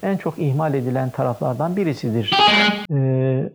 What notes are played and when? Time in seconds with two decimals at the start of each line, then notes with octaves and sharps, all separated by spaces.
2.33 G4
2.40 G#4
2.47 G#3